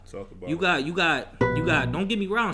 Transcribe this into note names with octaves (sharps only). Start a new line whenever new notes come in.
A#1 B2 B4